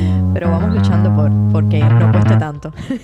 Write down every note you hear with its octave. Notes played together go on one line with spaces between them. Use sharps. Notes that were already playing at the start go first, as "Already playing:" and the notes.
Already playing: F#2
F#2
F2
G2
G#2
A2
A#2
A2
G#2
A2